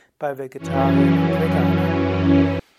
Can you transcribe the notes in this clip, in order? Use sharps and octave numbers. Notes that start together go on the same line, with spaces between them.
F#2 E3 C#4